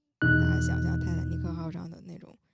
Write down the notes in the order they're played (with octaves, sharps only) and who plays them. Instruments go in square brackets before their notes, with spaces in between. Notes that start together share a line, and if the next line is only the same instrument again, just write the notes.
[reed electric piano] E2 B2 D#4 F#6